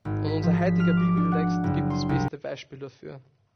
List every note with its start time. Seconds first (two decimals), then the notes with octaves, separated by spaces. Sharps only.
0.05 G#1
0.28 B6
0.43 F3
0.57 B6
0.80 F6
0.97 D6
1.17 D4
1.32 F#5
1.64 F#1
1.90 C6
2.09 C2